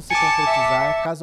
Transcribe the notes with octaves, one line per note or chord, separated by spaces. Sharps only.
G#5 A5 D6 C#7
E5